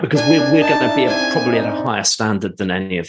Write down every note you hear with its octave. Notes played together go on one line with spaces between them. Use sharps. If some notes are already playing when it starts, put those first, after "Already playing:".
D4 G#5
D4
D#4 A5
E4
C4 G#5
D#4